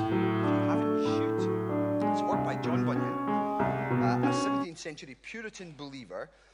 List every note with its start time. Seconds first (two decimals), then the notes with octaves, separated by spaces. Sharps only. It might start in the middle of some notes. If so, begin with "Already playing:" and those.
Already playing: A2
0.12 F#3
0.43 D4
0.74 A3
1.05 A2
1.38 F#3
1.69 D4
2.01 G#3
2.32 C2
2.64 B2
2.96 C#4
3.27 G#3
3.59 C2
3.90 B2
4.23 C#4